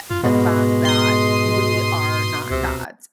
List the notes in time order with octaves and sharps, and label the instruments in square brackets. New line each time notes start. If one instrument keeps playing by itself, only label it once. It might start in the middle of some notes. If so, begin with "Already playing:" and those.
[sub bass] F#2 [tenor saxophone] F4
[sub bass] G#2 [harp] B2 [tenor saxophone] G#3
[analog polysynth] C6 D#6
[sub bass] C#2 [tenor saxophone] C3